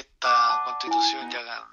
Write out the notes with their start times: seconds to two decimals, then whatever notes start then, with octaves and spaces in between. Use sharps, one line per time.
0.24 D4 F#5 D6
0.50 A5
0.87 E4 G#5
1.21 B3 D#4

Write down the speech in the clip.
esta constitución ya